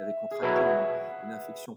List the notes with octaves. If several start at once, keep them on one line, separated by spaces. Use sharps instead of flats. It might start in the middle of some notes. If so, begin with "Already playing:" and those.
Already playing: E5
G#4
B2 F#3 E4 B4
E5
F#5